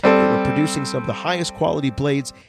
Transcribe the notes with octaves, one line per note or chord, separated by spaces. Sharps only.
G3 C4 A4